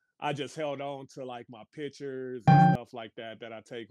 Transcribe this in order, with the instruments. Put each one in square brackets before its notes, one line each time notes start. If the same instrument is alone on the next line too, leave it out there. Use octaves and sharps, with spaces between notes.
[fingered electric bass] D3 F3 C#4 [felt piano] G5